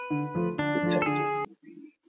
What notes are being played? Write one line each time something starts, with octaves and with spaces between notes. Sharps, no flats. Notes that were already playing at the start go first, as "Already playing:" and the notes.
Already playing: B4
D3
F3 A3 F4
D3 D4
F3 A3 F4
A4
D3 G#4